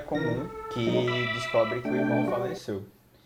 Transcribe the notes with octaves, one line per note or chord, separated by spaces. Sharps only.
D#3 E3 A#4 A#6
A4
F#3 G#3 D#4
E5 B5 D6 E6
A3 D4 G5
G3 F#4